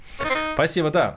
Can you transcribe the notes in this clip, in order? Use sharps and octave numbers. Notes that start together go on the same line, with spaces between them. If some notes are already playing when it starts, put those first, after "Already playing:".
C#4
D#4
C4
D#4